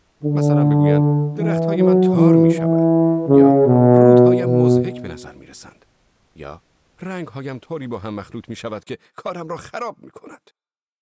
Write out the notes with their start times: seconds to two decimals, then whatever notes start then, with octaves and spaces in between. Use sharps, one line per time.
0.24 D3
1.38 E3
1.77 F#3
2.15 E3
2.53 E3
3.28 C#3
3.67 B2
4.44 B2